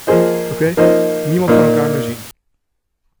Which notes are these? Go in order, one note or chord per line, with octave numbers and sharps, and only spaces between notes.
F3 A#3 G#4 C5 D#5
F3 A#3 D#4 C5 D#5
A#2 A#3 D#4